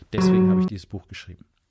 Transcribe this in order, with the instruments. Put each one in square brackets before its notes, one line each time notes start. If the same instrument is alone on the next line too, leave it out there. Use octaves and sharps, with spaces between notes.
[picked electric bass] F#3